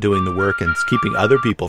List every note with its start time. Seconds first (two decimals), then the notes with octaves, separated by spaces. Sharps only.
0.11 D6
0.38 F6
0.66 F6
0.92 D6
1.13 F6
1.34 D6